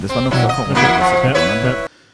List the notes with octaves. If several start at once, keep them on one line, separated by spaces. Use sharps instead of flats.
C4
G2 F#3 E4
D#5
A#3 E4 F#4
F3
E4 B4 C#5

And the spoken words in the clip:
Das war noch vor mhm, Corona, okay. dass es ja, begonnen hat. Ja.